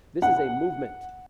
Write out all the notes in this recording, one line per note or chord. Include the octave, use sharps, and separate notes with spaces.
F#5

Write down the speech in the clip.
This is a movement.